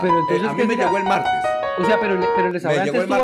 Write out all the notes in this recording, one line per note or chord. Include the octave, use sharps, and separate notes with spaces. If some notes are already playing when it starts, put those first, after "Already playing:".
Already playing: A#5
B5
A#5
F#5
F#5
D#5
C#5
A#4
A#4
A#4
A#4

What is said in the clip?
Pero entonces, eh, a mí ¿qué me llegó el martes. O sea, pero, el- pero el restaurante el estuvo martes.